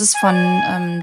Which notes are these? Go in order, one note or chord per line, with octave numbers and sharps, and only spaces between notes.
G#5
D5
G#5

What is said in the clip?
ist von ähm,